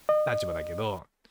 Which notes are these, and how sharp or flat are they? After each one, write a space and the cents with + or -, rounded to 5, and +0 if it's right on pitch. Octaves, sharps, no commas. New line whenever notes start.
D#5 -35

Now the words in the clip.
立場だけど、